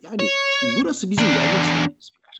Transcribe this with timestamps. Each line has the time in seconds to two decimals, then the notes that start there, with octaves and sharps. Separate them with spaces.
0.19 C#5
1.18 E2 D4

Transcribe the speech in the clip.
Yani burası bizim gelmek istediğimiz bir yer.